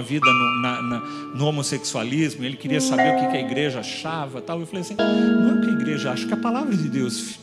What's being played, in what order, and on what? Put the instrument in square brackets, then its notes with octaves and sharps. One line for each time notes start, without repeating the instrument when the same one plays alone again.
[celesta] D6 E6 D7 D#7 F7
[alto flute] C4
[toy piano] C5 E5 F#5
[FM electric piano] G#3 A#3 E4 F6 G#6